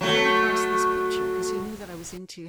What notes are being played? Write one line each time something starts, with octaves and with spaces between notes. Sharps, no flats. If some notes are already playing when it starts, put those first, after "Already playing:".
F#3 A3